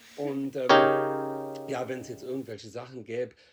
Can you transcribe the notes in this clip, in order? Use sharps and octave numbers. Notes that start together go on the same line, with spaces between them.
C#3 D#4 G4 A#4 C#5